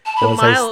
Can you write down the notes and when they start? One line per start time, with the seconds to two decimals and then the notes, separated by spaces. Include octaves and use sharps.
0.06 A5
0.16 B5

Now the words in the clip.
the once I miles.